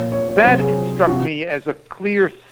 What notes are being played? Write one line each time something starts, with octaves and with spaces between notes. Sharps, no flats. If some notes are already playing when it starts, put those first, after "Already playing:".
Already playing: A#2 F3 C#5
C#5
C#5
C3 F#3 C5
G#4
C3 F3 F#4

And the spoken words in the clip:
That struck me as a clear